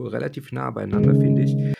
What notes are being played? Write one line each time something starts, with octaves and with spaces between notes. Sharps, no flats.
G#3
D#3
C#3